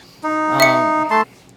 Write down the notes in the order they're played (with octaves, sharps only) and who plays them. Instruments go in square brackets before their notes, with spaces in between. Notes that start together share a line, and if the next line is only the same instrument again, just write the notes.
[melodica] D#4
[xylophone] E5 C#7
[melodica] A3 A5 C6